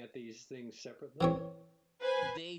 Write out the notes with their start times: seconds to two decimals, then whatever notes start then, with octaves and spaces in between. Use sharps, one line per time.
1.21 E3 C4 C#5
2.01 B4 C5 G#5